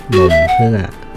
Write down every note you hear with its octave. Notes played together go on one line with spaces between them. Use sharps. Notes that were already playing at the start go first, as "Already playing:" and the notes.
F#4
E5
F#5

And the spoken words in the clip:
นมเพื่อ